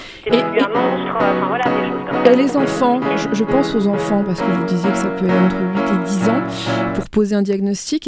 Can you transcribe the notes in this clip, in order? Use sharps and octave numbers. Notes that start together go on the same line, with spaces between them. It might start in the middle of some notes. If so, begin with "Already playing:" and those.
E3 G#3 B3 E4 G#4
C#3 F#3 B3 D#4 F#4
C#3 F#3 B3 D#4 F#4
C#3 F#3 B3 D#4 F#4
C#3 F#3 B3 D#4 F#4
C#3 E3 G#3 C#4
C#3 E3 G#3 C#4
C#3 E3 G#3 C#4
C#3 E3 G#3 C#4
F#3 A#3 C#4 E4
F#3 A#3 C#4 E4
F#3 A#3 C#4 E4
F#3 A#3 C#4 E4
A#2 F#3 C#4 E4
A#2 F#3 C#4 E4